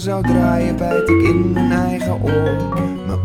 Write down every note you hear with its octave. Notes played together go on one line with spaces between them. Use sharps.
B3
G3
A4
E4
F4
B3
D#5
A#4
C5
E3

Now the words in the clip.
zou draaien, bijt ik in mijn eigen oor. Mijn